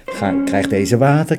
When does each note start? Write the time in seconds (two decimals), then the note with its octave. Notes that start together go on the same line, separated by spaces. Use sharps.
0.08 C5
0.17 G#3
0.25 C#4